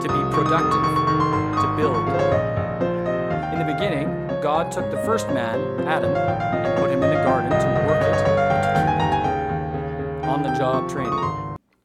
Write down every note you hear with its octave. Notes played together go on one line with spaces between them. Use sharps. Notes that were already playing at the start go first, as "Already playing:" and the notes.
Already playing: C3 F3 C#6
C2 D#6
D#3 C#6
D#6
F1 D#6
C#6
D#3 C#6
C#6
D#3 C#6
C6
G#1 C6
D#6
G#1 C#6
F3 C#6
C#6
C#3 F5
C5
C#5
A#1 D#5
A#1
F3 C5
C3 D#5
D#2 F5
G5
D#2 F5
F5
C#2 D#5
F3
F3 C#5
C2 G#5
G#2 C#5
D#5
G#2
C5
F3 C#5
C3 C5
F3 C5
C#5
G#1 C#5
F5
A#1 G5
F5
F3 D#5
C#5
F3 C#5
G#1 D#5
F5
F3 G5
C2 D#5
G1 D#5
D#5
G2 C#5
C#5
G1 C#5
F5
G1 G5
F5
D#2 G5
G#5
D#2 A#5
G#5
C#3 G5
D#2
C#3
C#3
D#3 G5
C3 G5
F3 C#6
C#2 C#6
D#6
C#6
A#5
G#1 C6